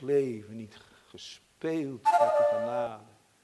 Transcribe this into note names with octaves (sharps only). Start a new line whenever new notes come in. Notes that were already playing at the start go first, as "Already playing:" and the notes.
A5
F5
D5
D#5
D5